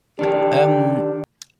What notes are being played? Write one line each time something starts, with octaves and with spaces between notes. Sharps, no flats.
D#3 D4 G4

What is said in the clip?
Ähm,